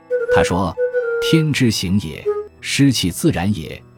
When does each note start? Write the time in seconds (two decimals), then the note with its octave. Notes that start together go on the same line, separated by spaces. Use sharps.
0.10 B4
0.19 A#4
0.27 B4
0.77 B4
0.92 B4
1.01 A#4
2.26 G#4